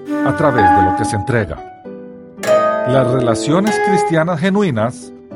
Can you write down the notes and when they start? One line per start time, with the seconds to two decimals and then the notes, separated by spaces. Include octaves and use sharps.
0.07 D4
0.58 G#5
2.43 A2 D#5
3.67 G#4